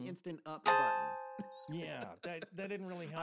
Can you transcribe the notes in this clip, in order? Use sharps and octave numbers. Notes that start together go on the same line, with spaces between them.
G#4 C5 A5